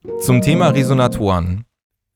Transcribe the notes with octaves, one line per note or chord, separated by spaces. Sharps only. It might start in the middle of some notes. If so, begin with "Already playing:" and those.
F#4 A#4
F#3 G3 D#5
B2 D#3 A3 B3 C4 C5
A#3
B3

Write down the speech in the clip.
Zum Thema Resonatoren.